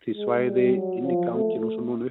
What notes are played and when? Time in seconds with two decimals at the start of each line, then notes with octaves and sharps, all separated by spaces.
0.14 G#3
0.43 G3
0.72 F#3
1.03 F3
1.33 A3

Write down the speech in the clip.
því svæði inn í gangin og svo núna